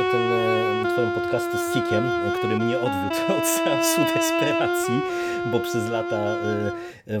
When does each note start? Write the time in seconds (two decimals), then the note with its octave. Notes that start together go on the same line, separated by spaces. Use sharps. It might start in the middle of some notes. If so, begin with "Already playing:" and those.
Already playing: F#4
0.84 F4
2.35 F#4
2.59 F4
2.85 C#4
3.10 E4
4.60 F4
4.85 F#4
5.10 F4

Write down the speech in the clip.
o tym e, twoim podcastu z Sikiem, który mnie odwiódł od seansu desperacji, bo przez lata e,